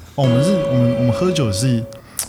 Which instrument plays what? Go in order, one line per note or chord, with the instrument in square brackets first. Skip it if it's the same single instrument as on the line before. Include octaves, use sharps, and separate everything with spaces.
[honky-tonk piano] C#3 E3 [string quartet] A3 G4 [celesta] A4 C5 G7 [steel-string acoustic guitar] C#5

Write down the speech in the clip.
哦，我们是我们我们喝酒是，